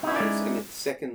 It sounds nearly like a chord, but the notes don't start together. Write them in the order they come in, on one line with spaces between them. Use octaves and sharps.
D#4 E4 C#4 D5 G#3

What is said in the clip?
Hans, I mean, the second